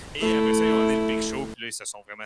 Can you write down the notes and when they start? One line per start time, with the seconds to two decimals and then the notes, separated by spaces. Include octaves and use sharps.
0.21 A3 E4